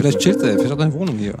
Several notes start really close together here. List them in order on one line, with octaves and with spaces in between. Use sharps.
A#4 C5 D4 C4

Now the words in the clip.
vielleicht chillt er, vielleicht hat er eine Wohnung hier.